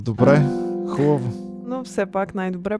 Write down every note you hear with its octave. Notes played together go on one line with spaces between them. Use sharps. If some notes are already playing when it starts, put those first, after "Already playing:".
F3 G3 B3